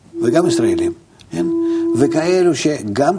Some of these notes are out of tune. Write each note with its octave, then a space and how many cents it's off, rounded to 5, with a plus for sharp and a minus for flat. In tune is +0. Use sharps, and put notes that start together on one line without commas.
E4 +40
E4 +20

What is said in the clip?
וגם ישראלים, כן? וכאלו שגם